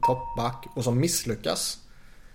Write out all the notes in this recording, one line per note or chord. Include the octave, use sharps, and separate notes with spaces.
A#5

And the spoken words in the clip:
toppback och som misslyckas.